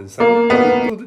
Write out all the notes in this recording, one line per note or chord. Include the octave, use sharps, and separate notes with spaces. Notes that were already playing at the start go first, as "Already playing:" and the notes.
A#3
B3